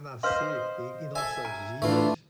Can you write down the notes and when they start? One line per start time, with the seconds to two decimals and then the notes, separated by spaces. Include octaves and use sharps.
0.23 B4 C5 D#5 F5 C6
1.15 A4 E5 G#5 G#6
1.45 A#5
1.82 A2 E3 A3 D4 F4